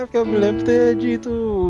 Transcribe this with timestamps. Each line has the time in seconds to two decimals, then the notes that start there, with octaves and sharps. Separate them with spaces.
0.23 A2 A#3 E4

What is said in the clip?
porque eu me lembro de ter dito o